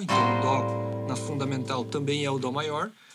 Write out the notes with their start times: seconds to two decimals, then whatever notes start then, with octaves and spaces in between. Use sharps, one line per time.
0.09 A2 G3 A#3 C4 F#5 C6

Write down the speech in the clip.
Então o Dó na fundamental também é o Dó maior,